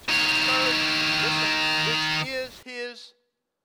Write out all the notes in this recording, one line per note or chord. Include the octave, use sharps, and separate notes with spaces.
D#3 C#5